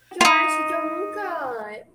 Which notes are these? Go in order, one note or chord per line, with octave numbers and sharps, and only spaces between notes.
D#4 F4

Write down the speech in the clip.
eu acho que eu nunca.